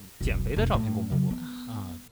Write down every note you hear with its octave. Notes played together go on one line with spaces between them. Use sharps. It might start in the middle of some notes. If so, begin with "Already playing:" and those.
E1 B1
E1
A2
C#3 F#3
B3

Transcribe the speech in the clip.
减肥的照片公布过啊。